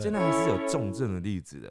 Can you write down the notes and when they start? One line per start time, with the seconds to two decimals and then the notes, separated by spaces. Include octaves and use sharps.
0.14 C#4 E4 A4 C#5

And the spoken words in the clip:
现在还是有重症的例子的。